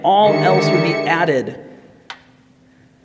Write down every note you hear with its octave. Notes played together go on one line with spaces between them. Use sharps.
D3 D#3 G#3 G4 E5 C#7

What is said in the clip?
all else would be added."